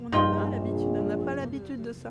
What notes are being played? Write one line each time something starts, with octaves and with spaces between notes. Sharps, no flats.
A#1 G2 D#4 F4 G5